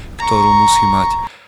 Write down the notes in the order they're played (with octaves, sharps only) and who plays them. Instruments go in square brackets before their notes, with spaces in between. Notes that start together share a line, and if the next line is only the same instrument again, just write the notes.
[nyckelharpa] A#5 C#6